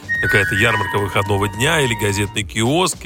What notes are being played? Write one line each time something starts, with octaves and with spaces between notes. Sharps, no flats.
A#6
F#6
G#6
A#6
B5
A#5
A#5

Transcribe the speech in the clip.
Какая-то ярмарка выходного дня или газетный киоск.